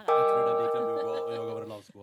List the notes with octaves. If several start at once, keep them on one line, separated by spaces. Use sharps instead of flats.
A#4 D#5 G5 G#5 D6 E6